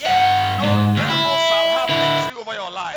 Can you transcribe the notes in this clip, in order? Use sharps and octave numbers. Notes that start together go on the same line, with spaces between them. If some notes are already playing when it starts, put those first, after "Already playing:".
G2 F#5
G#2
D2
E4
D3 E4